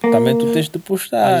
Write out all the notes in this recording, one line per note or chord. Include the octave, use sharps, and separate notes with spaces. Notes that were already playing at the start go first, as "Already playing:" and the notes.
A#3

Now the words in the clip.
também tu tens de postar.